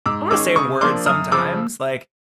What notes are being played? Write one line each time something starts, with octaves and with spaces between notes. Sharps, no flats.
G#2 D6 E6
D#3 G#3 C#4 D6 E6
C#3 C#6 D#6
F3 A#3 D4 C6 D6
F#2 D#6 F6
C#3 F3 D6 E6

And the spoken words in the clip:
i want to say words sometimes like